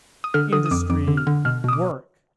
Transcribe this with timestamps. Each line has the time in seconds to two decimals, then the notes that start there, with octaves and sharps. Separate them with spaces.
0.24 D#6
0.34 D3 F6
0.53 D3 D#6
0.66 D#6
0.71 F2 D6
0.90 F2 D6
1.08 D3
1.17 F6
1.27 D3
1.45 B2 F6
1.64 B2 D#6
1.73 D6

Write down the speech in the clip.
industry work